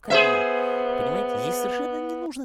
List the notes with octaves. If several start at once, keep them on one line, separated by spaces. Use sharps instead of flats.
B3 G#4 C5 E5